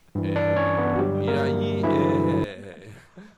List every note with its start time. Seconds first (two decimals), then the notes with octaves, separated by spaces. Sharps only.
0.15 G2 E3
0.36 D4 D5
0.56 C#4 C#5
0.78 B3 B4
0.96 F#4
0.99 G2 D3 F#3 G3 G4
1.28 A#3 A#4
1.83 G2 D3 E3 F#3 E4